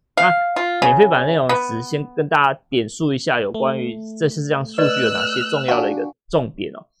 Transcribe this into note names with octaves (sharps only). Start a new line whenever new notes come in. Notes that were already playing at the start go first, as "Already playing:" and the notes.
F5
F4
C#3
B3
A3
B4 D5 D#5 E6 F#6
D4 F#4 F5 G#5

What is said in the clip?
那免费版内容只先跟大家点述一下有关于这四项数据有哪些重要的一个重点哦。